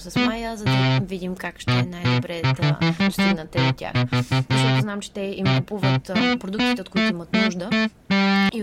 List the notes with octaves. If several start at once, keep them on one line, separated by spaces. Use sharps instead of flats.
B3
C3
B2
B2
C3
D3
E3
G3
G3
C3
B2
B2
C3
C3
C3
C3
A3
B3
B3
A3
A3
A3
G3